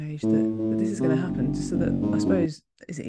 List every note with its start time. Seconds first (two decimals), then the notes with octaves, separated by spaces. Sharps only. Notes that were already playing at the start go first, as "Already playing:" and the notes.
0.23 A2
0.59 A2
1.00 C3
1.27 G1
1.73 F#1
2.02 G#2
2.26 F#2